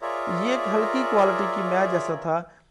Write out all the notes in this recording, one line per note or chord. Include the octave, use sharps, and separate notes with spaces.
F4 G#4 A#4 C#5 D5 E5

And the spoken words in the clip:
یہ ایک ہلکی کوالٹی کی میں جیسا تھا،